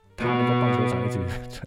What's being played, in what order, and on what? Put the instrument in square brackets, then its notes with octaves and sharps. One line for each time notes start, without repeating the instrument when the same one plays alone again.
[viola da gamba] B2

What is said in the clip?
他能够棒球场一直